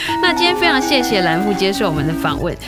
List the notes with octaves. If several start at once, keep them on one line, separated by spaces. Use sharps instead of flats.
E4 A#5
C4
A5
G#4
C4 G#5
E4 G5
C4 F#5
E4 F#5
C#4
G5
G4
C#4
E4
C#4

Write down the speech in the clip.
那今天非常谢谢蓝富接受我们的访问。